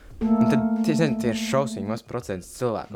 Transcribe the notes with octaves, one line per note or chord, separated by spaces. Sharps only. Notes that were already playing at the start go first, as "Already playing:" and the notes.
A3 A#3 A4